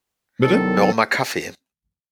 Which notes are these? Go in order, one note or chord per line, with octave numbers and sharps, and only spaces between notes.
C2 C3 D#3 F#3 B3 A4